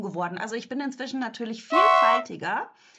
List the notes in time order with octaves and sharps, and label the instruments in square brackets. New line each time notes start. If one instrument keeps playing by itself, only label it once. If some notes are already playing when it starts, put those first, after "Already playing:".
[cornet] E5 [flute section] F#5 C6 C#6